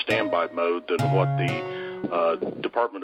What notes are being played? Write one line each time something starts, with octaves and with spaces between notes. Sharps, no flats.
D#5
C#3
F#3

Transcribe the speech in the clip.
standby mode than what the uh, Department